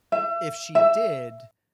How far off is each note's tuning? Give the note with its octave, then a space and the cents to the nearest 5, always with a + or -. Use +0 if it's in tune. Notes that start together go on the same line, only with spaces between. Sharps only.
E5 +35
E5 +15